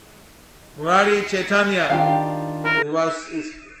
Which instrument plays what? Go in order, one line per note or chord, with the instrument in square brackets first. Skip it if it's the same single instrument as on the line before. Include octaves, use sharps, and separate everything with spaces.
[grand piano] D#3 D4 F4 [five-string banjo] G4 F5
[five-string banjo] E4 [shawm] A#4